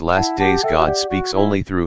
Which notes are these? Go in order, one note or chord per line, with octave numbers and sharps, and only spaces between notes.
E4 F#5 A5
G4 F#5 A5
A4 E5 G5
F#4
G4 D5 F#5
F#4
E4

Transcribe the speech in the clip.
last days God speaks only through